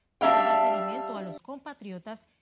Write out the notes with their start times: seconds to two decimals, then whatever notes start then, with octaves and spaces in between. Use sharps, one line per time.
0.21 G3 D4 E5 F5 G5